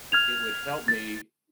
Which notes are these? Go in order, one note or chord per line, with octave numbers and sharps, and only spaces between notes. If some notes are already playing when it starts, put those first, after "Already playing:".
F6 G#6 F7
A6